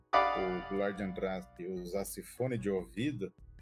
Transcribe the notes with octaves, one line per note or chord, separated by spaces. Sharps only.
D5 F5 F#5 B5 D6 D#6